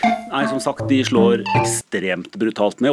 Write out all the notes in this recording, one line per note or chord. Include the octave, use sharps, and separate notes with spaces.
A3 F5
A3
A2
G3
A5
A#2 G5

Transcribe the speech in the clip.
Nei, som sagt, De slår ekstremt brutalt ned.